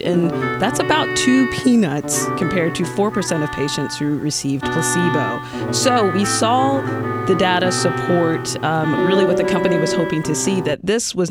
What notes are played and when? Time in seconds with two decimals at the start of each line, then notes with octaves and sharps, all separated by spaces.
0.04 F#3
0.13 E3
0.23 D3
0.32 C3
0.41 B2 A4
0.61 D4
0.71 D3
0.81 F#4
2.03 D3
2.12 C3 F#4
2.22 B2 G4
2.42 A4
2.62 F#4
2.82 B2 E4
3.12 B3
3.20 E4
3.27 D4
4.62 B2 D4
5.02 B2
5.53 B2
5.60 A2
5.68 B2
5.82 B2 B3
5.97 C4
6.02 B3
6.13 A2
6.22 C4
6.43 A2 D4
6.57 C3 E4
6.73 B2 D4
6.87 A2 C4
7.02 B2 B3
7.33 A2
7.63 B2 C4
7.78 C3
8.08 E3
8.83 E3 D4
8.94 E3
8.98 F#3
9.13 G3
9.28 G3
9.43 G3 E4
9.53 F#3
9.63 G3
9.74 F#3
9.83 G3
9.92 F#3
10.24 C3
10.39 C3
10.44 B2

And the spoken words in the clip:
And that's about two peanuts compared to 4% of patients who received placebo. So we saw the data support um, really what the company was hoping to see that this was